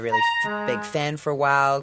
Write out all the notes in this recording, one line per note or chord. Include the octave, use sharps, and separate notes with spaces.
A#5
G#3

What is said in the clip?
really f- big fan for a while.